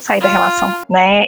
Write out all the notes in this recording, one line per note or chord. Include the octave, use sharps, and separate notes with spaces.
F4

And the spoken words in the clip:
sair da relação, né?